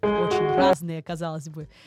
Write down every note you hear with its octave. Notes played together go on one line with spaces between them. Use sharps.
G#3
F#4
C#4